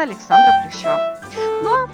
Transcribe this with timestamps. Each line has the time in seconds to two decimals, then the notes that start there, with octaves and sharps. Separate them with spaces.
0.32 G5
0.85 E5
1.36 A4